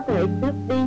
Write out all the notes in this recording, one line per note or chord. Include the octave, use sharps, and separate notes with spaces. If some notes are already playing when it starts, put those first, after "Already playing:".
Already playing: G5
G2 F3 G#3